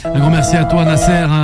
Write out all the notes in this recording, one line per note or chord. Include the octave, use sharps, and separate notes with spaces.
E3 E5
F5
A2
F5
E3
F5
F5
E3 E5
D#5
E3
F5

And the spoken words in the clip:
Un grand merci à toi Nasser,